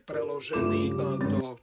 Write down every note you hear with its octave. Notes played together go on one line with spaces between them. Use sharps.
A#4
C2 G2 A3 F4 D6 E7
C#3 G3
G#1 G2 C#4 A6